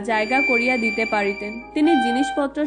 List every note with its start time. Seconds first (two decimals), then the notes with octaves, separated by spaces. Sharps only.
0.13 D7
1.84 G5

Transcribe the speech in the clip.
জায়গা করিয়া দিতে পারিতেন। তিনি জিনিসপত্র